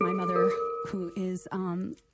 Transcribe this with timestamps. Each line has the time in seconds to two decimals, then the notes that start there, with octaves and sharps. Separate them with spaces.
0.01 A4
0.36 A#4